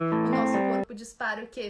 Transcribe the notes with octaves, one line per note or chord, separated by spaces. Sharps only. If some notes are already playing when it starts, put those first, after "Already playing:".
Already playing: E3
A2
C4
G3